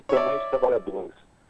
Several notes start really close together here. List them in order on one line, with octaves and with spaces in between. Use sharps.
C#5 E5 D5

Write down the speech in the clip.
também os trabalhadores.